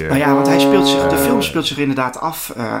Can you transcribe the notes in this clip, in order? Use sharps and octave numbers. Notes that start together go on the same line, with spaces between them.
C#3 C#4